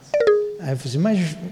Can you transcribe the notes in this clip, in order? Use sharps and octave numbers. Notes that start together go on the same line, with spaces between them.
D5
A#4
G#4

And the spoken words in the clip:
aí eu falei assim, mas